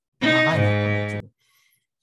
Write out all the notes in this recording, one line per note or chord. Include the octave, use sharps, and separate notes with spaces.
D#4
G#2